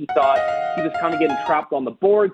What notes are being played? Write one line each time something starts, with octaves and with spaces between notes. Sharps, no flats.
F#5
F5
D#5
F5
D#5
F5
F5
G#5
A#5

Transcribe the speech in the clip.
He thought he was kind of getting trapped on the boards.